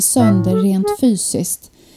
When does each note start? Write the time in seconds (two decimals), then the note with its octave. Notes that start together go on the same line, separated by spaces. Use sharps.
0.18 A2 E5
0.50 A4
0.82 G#4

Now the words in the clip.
sönder rent fysiskt,